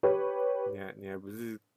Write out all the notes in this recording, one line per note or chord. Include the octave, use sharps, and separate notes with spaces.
G4 B4 C#5